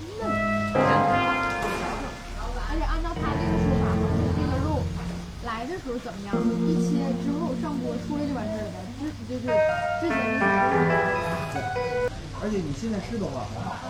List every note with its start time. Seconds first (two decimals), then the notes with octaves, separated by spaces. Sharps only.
0.21 G#2 E5
0.75 A#2 D3 G3 C4 G#4
1.04 F4
3.16 F1 D#2 A2 F3 A#4 F#5
6.33 F3 A#3
9.48 D#4
9.69 F5
10.10 A3
10.41 G3
10.72 E2
10.90 E4
11.15 D#6
11.55 F#5
11.76 B4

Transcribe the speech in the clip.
嫩，口感很好，有嚼头。而且按照他这个说法，好像是这个肉来的时候怎么样，一切之后上锅出来就完事儿了，之就是之前没加过任何的味料。对，而且你现在吃的话，